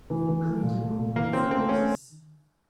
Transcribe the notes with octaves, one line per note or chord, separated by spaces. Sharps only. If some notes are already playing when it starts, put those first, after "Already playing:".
E3
E3
A3
A#2
A3
A#2
E3 A#3
C4 C#4
A3 C4
A3 C#4